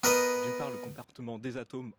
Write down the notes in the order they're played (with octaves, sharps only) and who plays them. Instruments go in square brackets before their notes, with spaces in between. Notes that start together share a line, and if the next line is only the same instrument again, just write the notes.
[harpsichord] B3 A#4 B4 D#5